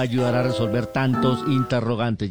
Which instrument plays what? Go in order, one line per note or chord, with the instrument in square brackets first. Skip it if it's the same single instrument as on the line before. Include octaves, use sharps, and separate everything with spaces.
[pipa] G#3 C4 [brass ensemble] E4 C5
[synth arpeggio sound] C3 A#3 [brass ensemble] F#4 [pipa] A4 [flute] E6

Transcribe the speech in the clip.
ayudar a resolver tantos interrogantes.